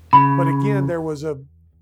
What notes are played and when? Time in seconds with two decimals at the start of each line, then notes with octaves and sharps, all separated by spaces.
0.13 C#3 B5